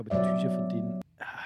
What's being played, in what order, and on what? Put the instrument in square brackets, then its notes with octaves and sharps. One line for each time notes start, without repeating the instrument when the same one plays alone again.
[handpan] B2 F#3 G3 D5 E5